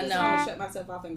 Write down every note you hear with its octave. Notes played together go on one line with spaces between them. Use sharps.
D4